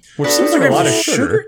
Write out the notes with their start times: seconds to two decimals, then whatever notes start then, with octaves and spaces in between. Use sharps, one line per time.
0.24 B3 D4 F#4 A4
0.70 E4